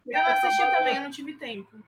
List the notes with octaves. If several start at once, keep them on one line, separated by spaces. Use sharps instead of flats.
G5